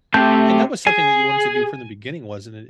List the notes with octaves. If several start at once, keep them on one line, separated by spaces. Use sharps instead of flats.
C3 A3 G4 A5 G6
G#4 G#5